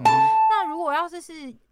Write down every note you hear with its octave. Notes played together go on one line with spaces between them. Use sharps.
A5